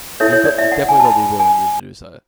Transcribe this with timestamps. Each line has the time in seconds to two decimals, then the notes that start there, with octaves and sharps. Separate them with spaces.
0.20 E4 A4 C#5 E5
0.33 C#5
0.45 D5
0.58 E5
0.72 F#5
0.89 G#5
1.00 A5
1.05 B5
1.39 G#5